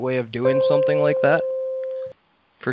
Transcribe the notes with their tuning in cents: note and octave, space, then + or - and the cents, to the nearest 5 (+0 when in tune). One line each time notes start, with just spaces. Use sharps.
C5 +0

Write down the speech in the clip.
way of doing something like that. For